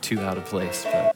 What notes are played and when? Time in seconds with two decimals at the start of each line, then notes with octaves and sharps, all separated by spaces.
0.16 G4 A4 D5 F#5
0.35 A#4
0.58 F#3 E4 C5
0.84 A3 D4 B4 C#5 D#5 E5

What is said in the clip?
too out of place. But,